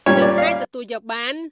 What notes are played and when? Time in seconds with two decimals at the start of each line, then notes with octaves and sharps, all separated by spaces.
0.06 A#2 G3 C#4 C#5
0.22 D5
0.38 F5